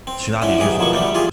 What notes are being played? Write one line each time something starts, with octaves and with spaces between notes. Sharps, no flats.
C4
A2 D3 A3 C#4
B1 G#2 G4 G#4
B2 F3 A#3 C#6
D3 G3 A3
F4 G4 G#4